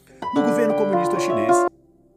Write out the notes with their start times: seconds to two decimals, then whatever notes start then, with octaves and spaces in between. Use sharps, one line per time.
0.22 B5
0.36 D3
0.70 G5
0.93 F4
1.15 C#5
1.30 E5
1.49 F4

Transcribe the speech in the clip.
No governo comunista chinês,